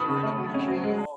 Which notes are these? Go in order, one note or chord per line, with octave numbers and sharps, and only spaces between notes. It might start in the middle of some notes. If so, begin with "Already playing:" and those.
Already playing: D#3 A5 B5 C#6 D#6
C#3
A3
F#3
C#4
F#3
G#3